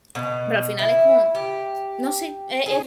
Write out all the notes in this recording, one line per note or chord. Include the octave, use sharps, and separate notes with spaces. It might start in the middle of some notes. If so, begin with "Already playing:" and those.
B2
E4
G4
G#4